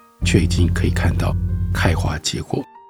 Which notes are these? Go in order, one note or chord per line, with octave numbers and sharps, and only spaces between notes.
G1 F2 F3